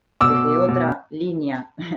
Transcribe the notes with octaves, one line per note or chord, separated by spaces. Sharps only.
B2 D6 E6
B2